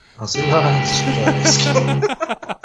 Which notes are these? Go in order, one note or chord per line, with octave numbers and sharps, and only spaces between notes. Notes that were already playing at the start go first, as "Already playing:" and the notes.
C#2 G4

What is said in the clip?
あ、それは、しょうがないですけど。